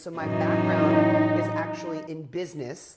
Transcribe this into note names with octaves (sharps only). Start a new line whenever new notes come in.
F#2 A2 E3 D#4